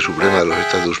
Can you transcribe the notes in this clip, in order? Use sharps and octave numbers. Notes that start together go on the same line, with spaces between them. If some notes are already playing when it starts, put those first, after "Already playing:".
G4
B3 D4 A4 C5 E5 G#5
G#4 E5 G5 F#6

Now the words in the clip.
Suprema de los Estados